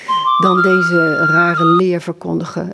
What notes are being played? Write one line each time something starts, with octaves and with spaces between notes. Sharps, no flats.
C6
D6
D#6
F6
F6
F6
D#6